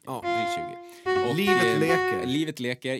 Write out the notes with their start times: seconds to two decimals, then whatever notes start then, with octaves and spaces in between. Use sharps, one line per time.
0.23 F4
1.06 F#4
1.47 F#4
1.89 F#4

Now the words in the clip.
Ja. Drygt 20. Och, Livet eh, leker. Livet leker.